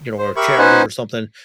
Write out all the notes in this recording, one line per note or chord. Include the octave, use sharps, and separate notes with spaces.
C5
G4 A#4 E5 B5 C#6
C#4 D#4 B4 C5 F#5 G#5